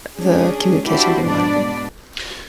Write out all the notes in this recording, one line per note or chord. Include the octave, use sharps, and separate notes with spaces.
G#3 C#4 D4 G#4
D4 E4 F#4 G4 C5 D5
G#2 B2 B3 D4 D5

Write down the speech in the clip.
the communication being monitored